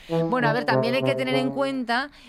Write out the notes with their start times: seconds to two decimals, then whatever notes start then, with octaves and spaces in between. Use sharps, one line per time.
0.10 E3
0.41 D3
0.70 C3
1.01 C3
1.31 C#3